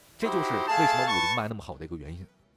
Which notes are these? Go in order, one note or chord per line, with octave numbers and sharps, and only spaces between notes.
D#4 E4 F#4 G4 C5
A3 G#4 F5 A5
B4 A5 C#6